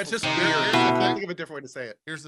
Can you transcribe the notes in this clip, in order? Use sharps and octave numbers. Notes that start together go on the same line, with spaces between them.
C3 D#4
B2 A3 E4 E5 F#5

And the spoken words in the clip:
it's just score. Weird here's the i can't think of a different way to say it Here's the